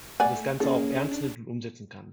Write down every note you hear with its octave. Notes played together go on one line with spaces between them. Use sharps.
A3 D5 F#5 G#5
A#3 C#4 G#4 A4
D4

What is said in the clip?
und das Ganze auch ernst nimmt und umsetzen kann.